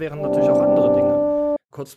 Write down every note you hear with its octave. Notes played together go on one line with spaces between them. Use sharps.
E2 C3 G3 D4